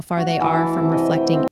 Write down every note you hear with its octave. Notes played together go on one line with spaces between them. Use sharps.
F#4
E3
A5
C3
D#5
G5
C4